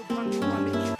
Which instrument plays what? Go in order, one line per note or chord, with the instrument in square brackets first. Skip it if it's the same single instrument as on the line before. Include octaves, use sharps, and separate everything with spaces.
[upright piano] A#3 [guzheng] C4
[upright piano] G3
[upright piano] G2 [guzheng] C#4
[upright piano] G2
[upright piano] A#3 [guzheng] E4